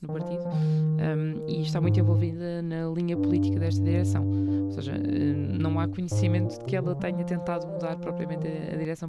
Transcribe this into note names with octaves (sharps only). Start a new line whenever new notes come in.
D#3
F3
F3
D#3
G#2
G2
G2
G#2
A#2
C3
D#3
C#3
G3
F3
G3
F3
D#3
F3